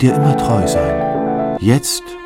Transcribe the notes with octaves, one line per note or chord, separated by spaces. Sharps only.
C#3 E3 A3 F#5
G5
F#5
D5
C#3 E3 A3 E5
D5
E5
G5
C#3 E3 A3 G5
F#5
E5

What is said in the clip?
dir immer treu sein, jetzt